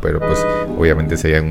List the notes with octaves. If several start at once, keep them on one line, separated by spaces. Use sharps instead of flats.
G2 E3 G#3 D#4 G#4 B4 D#5
B2 G3 B3 D#4 G#4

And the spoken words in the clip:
pero pues obviamente serían